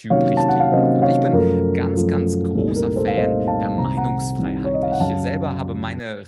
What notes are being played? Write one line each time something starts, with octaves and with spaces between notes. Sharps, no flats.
C3 D#3 F#3 A#3 C#4 C#5 F5
A5
F#5
F5
C3 D#3 F#3 A#3 C#4 C5 D#5
C#5 F5
F#2 F3 A3 A#4
F#2 F3 A3
C2 A#2 A3 D#4 A4
A#4
A4 C5
F5
C2 A#2 A3 D#4 C5 D#5
F5 A5
C2 C3 D#3 A#5
F#5 A#5
C2 C3 D#3
C#5
D#5
F5
F#5
F#2 C#3 F#3 F5 A5